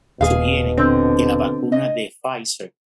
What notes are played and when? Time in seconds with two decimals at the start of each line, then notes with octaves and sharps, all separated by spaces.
0.21 D#1 B2 G#4 F5
0.78 D3 C4
1.72 D#5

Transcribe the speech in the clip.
sugieren que la vacuna de Pfizer